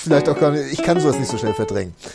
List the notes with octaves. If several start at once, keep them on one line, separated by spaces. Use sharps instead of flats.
G#3 B3 D4 F#4
F#4
E4
F#4
F#3 C#4 G#4
A4
A4